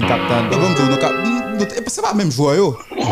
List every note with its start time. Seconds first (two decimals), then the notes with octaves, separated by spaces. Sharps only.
0.03 F#2 E3 F#3
0.54 E5
0.76 C4 G4 G#4
1.62 A#6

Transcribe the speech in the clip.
mon captain. Non, bon, non, non eh, c'est pas même joueur yo.